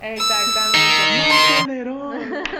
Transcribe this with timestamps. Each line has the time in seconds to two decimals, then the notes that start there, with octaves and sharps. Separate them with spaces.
0.18 E6
0.74 D#3 D#4
1.30 C6